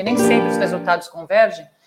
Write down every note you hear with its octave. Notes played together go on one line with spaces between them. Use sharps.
F3 A#3 D4 G4 B4